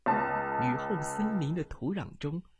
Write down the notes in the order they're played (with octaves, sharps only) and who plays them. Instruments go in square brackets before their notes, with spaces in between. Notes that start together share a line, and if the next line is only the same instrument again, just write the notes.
[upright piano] C#2 A5